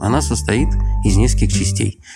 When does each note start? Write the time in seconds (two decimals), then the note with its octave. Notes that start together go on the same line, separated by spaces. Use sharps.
0.10 D2 D3 G3 A5
0.58 G1 G2 G3 A5
1.05 G1 G2 G3
1.52 G2 G3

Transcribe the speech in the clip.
Она состоит из нескольких частей.